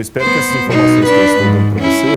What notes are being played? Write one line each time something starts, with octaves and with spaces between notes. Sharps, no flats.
B3 C5
B2 D#4
D4 B4
G#2
C#4 E4